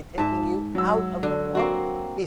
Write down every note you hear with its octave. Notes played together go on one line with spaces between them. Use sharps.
G#2 E5 A5
F#3 E6
D3
A#3 C4 F#4